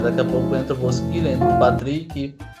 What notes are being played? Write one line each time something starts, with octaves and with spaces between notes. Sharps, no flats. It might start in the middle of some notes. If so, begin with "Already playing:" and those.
Already playing: F3 G#3 C#4 E4
F2 C3 E3 A3 C#4
F4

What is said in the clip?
Daqui a pouco entra o Bosquilha, entra o Patrick.